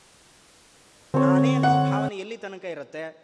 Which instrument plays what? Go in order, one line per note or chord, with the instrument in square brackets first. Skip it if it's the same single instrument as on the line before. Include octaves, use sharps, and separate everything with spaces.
[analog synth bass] D3 [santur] C4 C#5
[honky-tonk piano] F#5